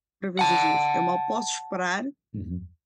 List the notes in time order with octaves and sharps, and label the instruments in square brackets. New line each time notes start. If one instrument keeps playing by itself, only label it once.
[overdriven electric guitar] F#5 A5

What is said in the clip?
para ver Jesus. Eu mal posso esperar uhum.